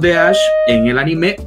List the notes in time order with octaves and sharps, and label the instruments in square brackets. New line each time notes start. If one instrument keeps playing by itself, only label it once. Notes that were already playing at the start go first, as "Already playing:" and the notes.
[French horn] D#5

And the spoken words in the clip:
de Ash en el anime,